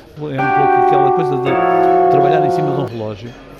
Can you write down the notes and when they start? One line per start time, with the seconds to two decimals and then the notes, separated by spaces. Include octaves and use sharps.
0.38 D4 F#4 G4 G5
1.46 F3 D#4 E4 F#4 A4 C#5